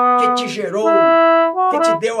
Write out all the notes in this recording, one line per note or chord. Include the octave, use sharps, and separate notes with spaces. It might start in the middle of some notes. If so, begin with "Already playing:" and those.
Already playing: B3
E4
F#4
D4
E4